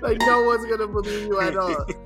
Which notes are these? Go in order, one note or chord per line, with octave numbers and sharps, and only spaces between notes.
A#5